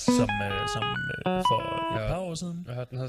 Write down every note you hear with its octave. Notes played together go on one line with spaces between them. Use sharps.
B3
G#5
G#4
G#4
F#6
F#3
B5
E4